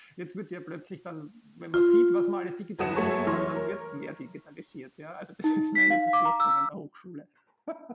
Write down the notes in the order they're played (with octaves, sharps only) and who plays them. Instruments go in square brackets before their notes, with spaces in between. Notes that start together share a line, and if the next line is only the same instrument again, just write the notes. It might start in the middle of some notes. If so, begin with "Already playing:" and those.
[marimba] F4
[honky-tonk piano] G1 F#3 A4 F#5 D#6 E7
F#2 A3 G#4 C#5 A5
F#2 E3 C#5 C6 F6 A#6
A#4
[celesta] D#4
B6
F5
D6
A#5
E6